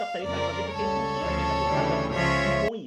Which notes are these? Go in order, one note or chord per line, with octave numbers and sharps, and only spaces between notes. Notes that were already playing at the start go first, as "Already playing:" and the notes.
Already playing: F5
F2 C#3 F3 A#4 D5
C#2 C#3 G3 A4 C#5
D2 C#3 F3
D2 C#3 E3 G3
C#2 C#3 F3 C#5 E5